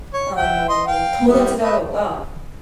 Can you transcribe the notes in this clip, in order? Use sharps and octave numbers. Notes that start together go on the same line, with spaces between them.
C#5
E5 F#5 G5
D#5 C6
F5 G5
G3 B3 E4
B4 D#5 E5